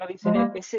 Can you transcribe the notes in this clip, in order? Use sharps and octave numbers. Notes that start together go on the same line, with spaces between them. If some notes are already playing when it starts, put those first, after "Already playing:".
F3 G#3
G3 A#3